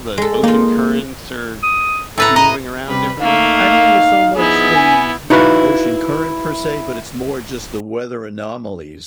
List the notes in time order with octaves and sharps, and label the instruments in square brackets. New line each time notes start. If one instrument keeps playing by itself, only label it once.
[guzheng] G#3 A4
[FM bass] A#3 [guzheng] D#4 F4
[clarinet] D#6
[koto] A2 B4 A#5 [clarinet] A4
[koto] D#5 [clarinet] A#5
[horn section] C3 G3 [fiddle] B4
[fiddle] A3 A#3 [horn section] D#4 F5
[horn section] F3 D#4 G#4 [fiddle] B3 E4
[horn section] G#5
[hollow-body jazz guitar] D#4 E4 F#4 B4 E5 F5